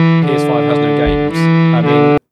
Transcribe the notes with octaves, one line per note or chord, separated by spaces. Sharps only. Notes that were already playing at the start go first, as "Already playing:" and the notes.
Already playing: E3
D3
E3
D3